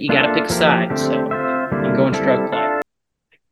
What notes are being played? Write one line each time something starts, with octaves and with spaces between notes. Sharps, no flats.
A#3 D4 F4 A4 E5
F3 A#3 E4 G4 A#4
D3 A3 C4 G4
C4 F4 C5 E5
D3 G3 A#3 E4
G3 C4 E4 A4
D4 F4 A4 E5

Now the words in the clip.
You got to pick a side. So I'm going stroke play.